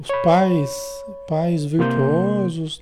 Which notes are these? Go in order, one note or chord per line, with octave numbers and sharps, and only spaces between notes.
C#5 B5
C3 A#3 C6 G6